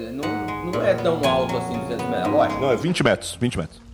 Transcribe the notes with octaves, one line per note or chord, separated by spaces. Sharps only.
G#2 F#5
G#3
A#2
B3
F2 G#5
F#3
C#3
B3
G#2
G#3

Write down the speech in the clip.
Não, não é tão alto assim 200 metros, é lógico. Não, é 20 metros, 20 metros.